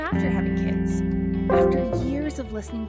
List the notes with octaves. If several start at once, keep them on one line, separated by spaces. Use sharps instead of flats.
F2 G3
F4 G4 C5
A2 F3